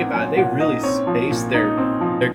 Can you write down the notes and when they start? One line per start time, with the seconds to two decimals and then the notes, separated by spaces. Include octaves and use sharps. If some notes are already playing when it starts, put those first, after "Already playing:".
Already playing: A#2 C4 D#4 F#5
0.14 F#3 G#5
0.37 A#2 F#5
0.60 D#4 D#5
0.83 C4 C#5
1.07 F3
1.31 A#2
1.54 D#4
1.78 C4
2.01 F3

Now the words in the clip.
about it, they really space their their